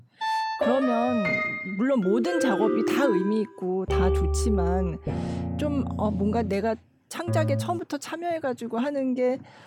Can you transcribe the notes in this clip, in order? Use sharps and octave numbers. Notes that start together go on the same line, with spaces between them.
A5
C#5 D5
D#5
C7
F4
E4 B4 C5
D#4 F4 F#4
G4
E4 G4 B5
D2 G4 D6
F2 A#2 C#3
A2